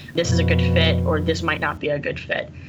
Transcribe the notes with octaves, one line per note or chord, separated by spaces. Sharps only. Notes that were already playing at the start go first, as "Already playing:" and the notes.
F2 B2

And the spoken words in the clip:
This is a good fit, or this might not be a good fit.